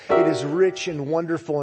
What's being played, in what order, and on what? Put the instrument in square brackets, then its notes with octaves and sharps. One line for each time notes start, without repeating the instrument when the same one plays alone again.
[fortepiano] D4 F#4 G4 A#4 E5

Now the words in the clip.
It is rich and wonderful